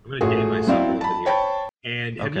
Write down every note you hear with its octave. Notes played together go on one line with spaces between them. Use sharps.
A1 A3 F4 F#4 G#4
F#3 C4 E4 D5 F5
A5 B5
C5 C#5 G5 A5 B5